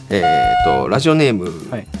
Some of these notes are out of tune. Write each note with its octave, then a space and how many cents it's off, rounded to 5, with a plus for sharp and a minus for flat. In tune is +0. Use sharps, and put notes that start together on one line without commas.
F#5 -40